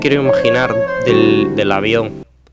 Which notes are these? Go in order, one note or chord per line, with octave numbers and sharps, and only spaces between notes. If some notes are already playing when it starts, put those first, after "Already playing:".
Already playing: F3 A3 C4 D#4
C#5
C5
C#5
C#5
C5
D3 G3 C4 E4 F#4